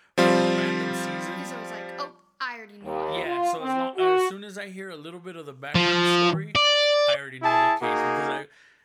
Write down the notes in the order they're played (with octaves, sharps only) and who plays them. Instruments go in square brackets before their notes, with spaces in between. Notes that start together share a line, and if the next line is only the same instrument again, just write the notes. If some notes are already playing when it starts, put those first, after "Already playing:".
[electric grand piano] F3 G3 C4 F4
[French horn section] D#2
F4
C4
F#4
[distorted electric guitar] F3
D5
[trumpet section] E4 G#4 A5
A#3 D#4 F#4 G#4